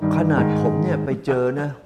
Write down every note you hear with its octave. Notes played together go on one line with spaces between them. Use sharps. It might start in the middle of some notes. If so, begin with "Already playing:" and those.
Already playing: G2 D#3 G3
G#2 D#3 G#3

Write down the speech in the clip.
ขนาดผมเนี่ยไปเจอนะ